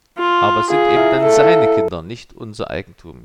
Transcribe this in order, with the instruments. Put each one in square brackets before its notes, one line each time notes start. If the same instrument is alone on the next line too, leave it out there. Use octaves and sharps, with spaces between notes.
[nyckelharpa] F4
[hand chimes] F4 F5 [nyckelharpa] G#4
[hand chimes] E4 E5
[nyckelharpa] A4 [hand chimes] E5
[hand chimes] F5
E4 E5